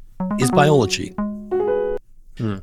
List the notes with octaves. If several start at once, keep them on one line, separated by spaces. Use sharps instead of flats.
F#3
G#3
B3
F#3 F#4
G#3
F#4
G#4
B4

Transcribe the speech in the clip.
is biology. Hmm.